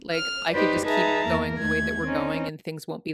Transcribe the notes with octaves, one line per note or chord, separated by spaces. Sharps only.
F6
D#4 G4 B4 C5 D5
D#4 G#4 B4 E5 A5 A#5
E2 A#3 A#4
D#2 A3 G#6
C4 C#4 D#4